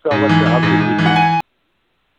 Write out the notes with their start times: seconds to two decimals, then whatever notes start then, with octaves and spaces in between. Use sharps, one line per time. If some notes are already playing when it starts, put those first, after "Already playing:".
0.11 G#2
0.29 E3
0.46 E3
0.63 G#2
0.81 G#2
0.98 E3
1.06 F#5
1.16 G#5